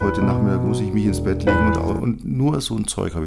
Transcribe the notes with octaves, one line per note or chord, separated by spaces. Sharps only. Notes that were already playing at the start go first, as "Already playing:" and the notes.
Already playing: E2 B4
B2
F#3
E1
E2 B4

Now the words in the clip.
heute Nachmittag muss ich mich ins Bett legen und, und nur so ein Zeug habe